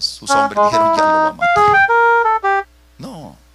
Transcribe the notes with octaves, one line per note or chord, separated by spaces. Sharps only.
C#4
G#3
E4
D#4
F5
G#4
G5
A#4
A4
G4